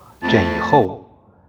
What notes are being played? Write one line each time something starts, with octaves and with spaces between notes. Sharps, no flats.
F2 A3 A5